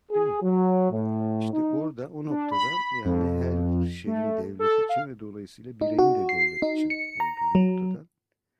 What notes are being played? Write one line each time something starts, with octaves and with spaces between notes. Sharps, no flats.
G#4
F#3
A2
D#4
D4
B5
F2
A3
A4
F5
D#4
F#4
C7
D#4
C#7
A#5
F#3